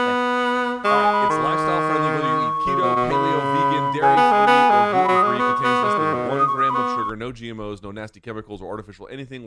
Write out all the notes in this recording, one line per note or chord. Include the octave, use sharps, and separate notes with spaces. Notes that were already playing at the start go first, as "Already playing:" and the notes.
Already playing: B3
G#3 C#6
B5
G#5
B5
D#3 C#6
C#6
C#3
B2
B2
C#3 B5
C#3 G#5
B3
G#3
B3
G#3
F#3 F#5
F#3 B5
D#6
G#3 C#6
B3 C#6
B3
G#3
D#3
B2
C#3
D#6
C#6
D#6
B5
B3 C#6